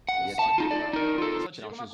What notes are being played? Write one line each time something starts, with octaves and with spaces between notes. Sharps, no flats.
F#5
A5
D#4 F4
D5
D#4 A#4
F4 A4